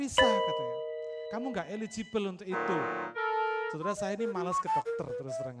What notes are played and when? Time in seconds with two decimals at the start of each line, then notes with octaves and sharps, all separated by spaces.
0.18 A#4 C5 D#5 B5 A6
2.51 A#2 D#3 F#3 A3 B3 C4
3.15 A4 A#4
3.81 C6
3.96 D#5
4.18 A#4
4.35 F#4
4.50 C#6
4.66 A5
4.86 A#4
5.07 B4
5.27 E5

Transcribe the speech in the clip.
bisa katanya. Kamu nggak eligible untuk itu. Saudara saya ini malas ke dokter terus terang